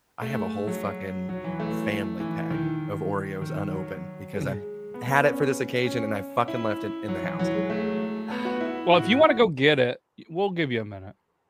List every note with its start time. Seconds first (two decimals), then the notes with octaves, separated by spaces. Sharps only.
0.22 A3
0.38 G#3
0.67 F#3
1.29 F#3
1.44 E3
1.60 A3
2.20 E3
2.51 D#3
3.42 D#3
3.72 F#3
4.34 G#3
4.94 B3
5.26 C#4
5.86 C#4
6.48 E4
7.08 F#3
7.23 E3
7.39 F#3
7.55 G#3
7.70 A3
8.31 B3
8.45 F#4
8.61 E4
8.91 F#4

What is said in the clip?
I have a whole fucking family pack of Oreos unopened because I had it for this occasion and I fucking left it in the house. Well, if you want to go get it, we'll give you a minute.